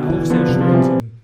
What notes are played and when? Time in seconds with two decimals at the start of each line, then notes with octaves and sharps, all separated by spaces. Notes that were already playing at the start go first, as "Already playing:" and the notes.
Already playing: B2 D3
0.10 E3
0.30 D3 F3 B3
0.49 C3 G3
0.61 F3
0.69 E3 G3 C4